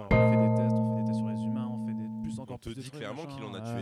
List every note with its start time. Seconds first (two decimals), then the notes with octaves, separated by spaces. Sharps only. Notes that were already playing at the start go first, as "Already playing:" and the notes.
0.11 A#2 A3 A#4 C5 D#5